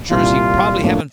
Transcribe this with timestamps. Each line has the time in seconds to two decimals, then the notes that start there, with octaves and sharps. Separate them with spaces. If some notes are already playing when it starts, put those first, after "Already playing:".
0.11 C2 A#2 G3 F4
0.83 A2 F3 A#3 D4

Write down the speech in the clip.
Jersey probably haven't